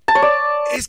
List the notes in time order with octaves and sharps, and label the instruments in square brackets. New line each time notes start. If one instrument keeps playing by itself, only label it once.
[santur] A5
C#5
D5